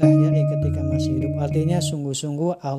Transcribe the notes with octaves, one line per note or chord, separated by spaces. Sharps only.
D3 D#4 D#5
D3
F2
D3
D3
D3